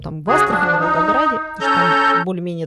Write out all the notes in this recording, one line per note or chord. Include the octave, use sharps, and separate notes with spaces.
C#3 F#4 G#4
F3 D4
D#4
C#4 A4 A#5 G6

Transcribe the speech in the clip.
там в Астрахани, в Волгограде, потому что там более-менее